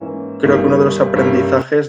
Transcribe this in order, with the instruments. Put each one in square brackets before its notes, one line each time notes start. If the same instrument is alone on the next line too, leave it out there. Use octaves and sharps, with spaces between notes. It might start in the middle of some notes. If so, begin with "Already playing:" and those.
Already playing: [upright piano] G#2 E3 A#3 C#4
G1 G2 D#3 G3
G2 G3 A#3 C#4 E4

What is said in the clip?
creo que uno de los aprendizajes